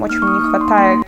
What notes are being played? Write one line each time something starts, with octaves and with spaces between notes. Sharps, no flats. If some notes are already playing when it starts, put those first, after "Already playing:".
Already playing: D#4
A#3 F6
C#6
D#6
D#4 D#6
C6
A#3 C6